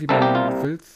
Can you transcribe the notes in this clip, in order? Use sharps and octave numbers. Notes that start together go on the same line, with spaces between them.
C2 C3 G3 A#3 A4
G4
F4